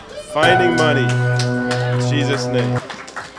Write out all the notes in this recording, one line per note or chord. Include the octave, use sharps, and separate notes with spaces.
B2 F#5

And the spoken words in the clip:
Finding money. Jesus' name.